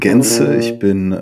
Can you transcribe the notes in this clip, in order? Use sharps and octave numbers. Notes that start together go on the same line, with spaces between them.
C#3
A#2
C#3
A2
A#2